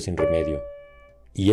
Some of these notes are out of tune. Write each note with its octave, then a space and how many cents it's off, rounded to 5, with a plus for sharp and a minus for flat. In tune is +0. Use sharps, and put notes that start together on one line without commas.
D5 -40